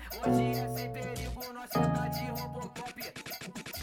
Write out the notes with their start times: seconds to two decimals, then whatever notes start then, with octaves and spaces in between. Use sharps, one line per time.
0.23 C2 B2 A4 C#5 F5
1.75 E2 C#3 A#3 D#5 G#5 D#6